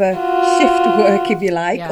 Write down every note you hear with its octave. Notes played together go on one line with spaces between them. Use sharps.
F4 F#4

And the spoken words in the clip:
a shift work, if you like, Yeah.